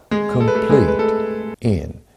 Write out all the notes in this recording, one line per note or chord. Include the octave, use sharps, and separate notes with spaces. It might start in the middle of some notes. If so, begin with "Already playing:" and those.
G#3 G#4
A4
B4
A3 A4
G#3 G#4
B4
A3 A4